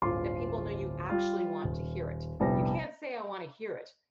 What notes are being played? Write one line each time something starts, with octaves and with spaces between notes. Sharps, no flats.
D1 G1 F4 C6 D6
G3 F4
D#1
F1 A#1 G3 B3 E4 A#6